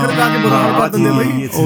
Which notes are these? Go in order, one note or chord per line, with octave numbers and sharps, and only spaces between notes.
D#3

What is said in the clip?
ਖੜਕਾ ਕੇ ਬੁਰਾ ਹਾਲ ਕਰ ਦਿੰਦੇ ਬਈ।